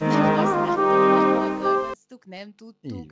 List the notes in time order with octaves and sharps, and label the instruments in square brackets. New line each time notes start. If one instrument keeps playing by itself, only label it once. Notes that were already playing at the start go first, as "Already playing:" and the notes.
Already playing: [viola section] D#3 G#3 C4
[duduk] D4
D#4
G4
F4
F4
[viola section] D#3 G3 C4 D#4 [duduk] G4
[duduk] G4 [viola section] C5